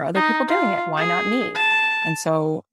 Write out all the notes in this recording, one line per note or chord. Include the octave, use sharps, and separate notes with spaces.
D#4
F4
G#4
A5